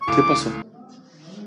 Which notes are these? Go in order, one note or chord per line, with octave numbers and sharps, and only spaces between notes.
C#6
C#2 C#3 E3 A3 D6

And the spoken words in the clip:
¿Qué pasó?